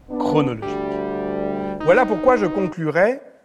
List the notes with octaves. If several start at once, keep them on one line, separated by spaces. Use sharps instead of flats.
B3 D4
D2 G3
D#4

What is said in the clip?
chronologique. Voilà pourquoi je conclurai